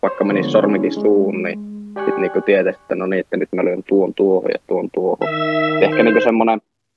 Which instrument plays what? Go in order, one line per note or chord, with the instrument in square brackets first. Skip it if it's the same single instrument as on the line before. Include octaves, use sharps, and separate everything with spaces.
[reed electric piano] C5 C#5 C6
D3 F3 G#3 A3 B3 C#5
C#4 D4 E4 G#4 C#5
G#3
G4 D5 G5 G#5 C#6 F#6
[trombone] D#3 [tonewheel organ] E5
[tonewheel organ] C5